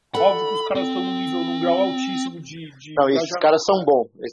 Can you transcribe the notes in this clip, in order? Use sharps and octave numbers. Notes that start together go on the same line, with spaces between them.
A4 F#5 B5
C4